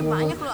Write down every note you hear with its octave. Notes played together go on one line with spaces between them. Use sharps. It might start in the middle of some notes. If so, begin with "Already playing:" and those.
Already playing: D#3